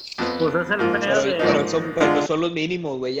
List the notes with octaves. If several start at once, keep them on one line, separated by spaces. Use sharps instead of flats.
F2 F3 B3
G#2 F3 A#3 F4
G#2 F3 A#3 D#4
D3 G#3 D4 F4